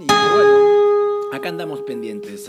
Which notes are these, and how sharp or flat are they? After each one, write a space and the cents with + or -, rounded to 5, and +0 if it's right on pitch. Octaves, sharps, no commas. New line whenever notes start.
G#4 -15